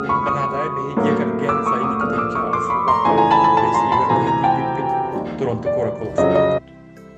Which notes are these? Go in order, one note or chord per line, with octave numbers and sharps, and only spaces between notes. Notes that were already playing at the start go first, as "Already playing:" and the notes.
Already playing: E1 D2 C#3 D#6 F6
B5 C#6
C#6 D#6
A2 F#3 A#3
D6 E6
C#6 D#6
C#6 D#6
A2 F3 A#3 D4 D#6 F6
D#6
D6 E6
C#6 D#6
C6 D6
B5 C#6
A#5 C6
F2 C#3 E3 A3 D4 G#5 A#5
G#5 A#5
A5 B5
A5 B5
A5 B5
A#5 C6
A5 B5
D2 C3 E3 G#5 A#5
G#5 A#5
G5 A5
F1 D#2 D#3 G3
D5
F2 C#3 F#3 D#5
D#5